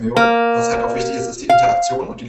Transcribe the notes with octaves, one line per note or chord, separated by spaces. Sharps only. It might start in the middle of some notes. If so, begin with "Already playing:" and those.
A#3
F5